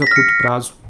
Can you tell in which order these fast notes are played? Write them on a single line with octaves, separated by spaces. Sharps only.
B6 A#6 F6 C#7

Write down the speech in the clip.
a curto prazo,